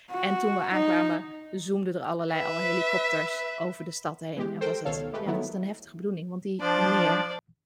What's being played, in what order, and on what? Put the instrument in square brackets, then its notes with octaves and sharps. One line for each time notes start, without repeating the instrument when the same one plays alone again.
[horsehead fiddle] F#4
D#4
[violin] B4 E5
[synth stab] E3 G#3 G4
A4 A#4 C5 G5
C#2 B2 D#3 A4 C#5 F5
G#3 A3 G4 B4
D#3 F#3 A3 B3 E4
[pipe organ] F3 D4 [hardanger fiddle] C5 D5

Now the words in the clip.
En toen we aankwamen, zoomden er allerlei al helikopters over de stad heen. En was het, ja, was het een heftige bedoeling, want die meneer